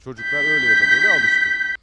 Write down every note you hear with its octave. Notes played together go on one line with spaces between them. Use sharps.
G6 B6